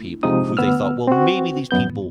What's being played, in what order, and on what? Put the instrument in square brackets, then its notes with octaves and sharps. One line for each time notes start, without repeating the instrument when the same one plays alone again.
[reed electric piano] C3 F3 G#3 D#4 D#6
D2 B3 E6 F6
C4 F#4
F#2 B3 G6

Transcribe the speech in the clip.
people who they thought well maybe these people